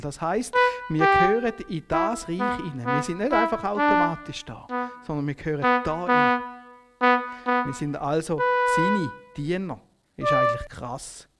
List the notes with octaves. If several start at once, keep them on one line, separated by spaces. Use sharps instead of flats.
B4
G4
E4
B3
B3
E4
D4
B3
B3
B3
B3
B3
B4
D5